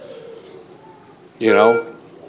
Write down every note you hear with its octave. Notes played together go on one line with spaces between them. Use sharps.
A#4